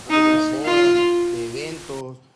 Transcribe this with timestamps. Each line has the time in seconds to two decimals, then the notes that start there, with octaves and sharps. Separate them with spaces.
0.10 D#4
0.65 F4